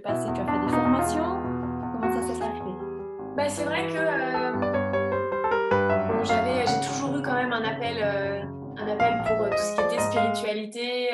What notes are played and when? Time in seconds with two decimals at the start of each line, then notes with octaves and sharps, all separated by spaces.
0.08 B2 E4
0.28 E2
0.48 E2 D4
0.67 B2
0.73 D#4
0.85 E2
0.99 F4
1.06 G#3
1.24 E2
1.44 B2
1.63 E2
1.83 E2
2.03 E2 F#4
2.22 E2
2.40 E2 G#4
2.60 E2
2.80 G3
2.99 G3
3.19 G#1
3.38 G2
3.57 E3
3.77 E3
3.96 G3
4.15 E3
4.34 G3 A4
4.54 G2
4.62 D5
4.73 G2 C#5
4.93 G3 C#5
5.12 G3 C5
5.31 G3 C5
5.44 A4
5.51 G3 A#4
5.71 G2 B4
5.90 F#2 E5
6.09 G#1
6.29 F#2 F5
6.48 G#1
6.67 C#3 F#5
6.87 G#1
7.06 C#3
7.26 G#1
7.45 G#1
7.64 C#3
7.84 F#2
8.03 C#3
8.23 F#2
8.42 C#3
8.62 G#1
8.81 G#1
9.00 A#1 F5
9.19 A#1
9.26 E5
9.38 F3
9.52 D#5
9.58 G#3
9.78 F3 D5
9.97 G#2 D#5
10.16 G#3 F5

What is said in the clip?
passées Tu as fait des formations? Comment ça s'est passé? Bah, C'est vrai que bon, j'avais, j'ai toujours eu quand même un appel un appel pour euh, tout ce qui était spiritualité.